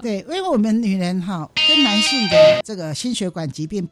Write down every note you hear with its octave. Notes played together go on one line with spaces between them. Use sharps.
D#4
G5
A2 F3 D#5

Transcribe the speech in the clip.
对，因为我们女人哈跟男性的这个心血管疾病。